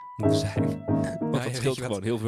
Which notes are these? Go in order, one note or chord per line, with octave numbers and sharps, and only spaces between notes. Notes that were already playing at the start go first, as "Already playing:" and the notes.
Already playing: B5
G#2 D#3 G#3 C#4 E5
G#2 D#3 A#3 C#4
G#2 D#3 A#3 C#4
D#3 A#3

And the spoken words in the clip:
moeten zijn. Want dat scheelt gewoon heel veel.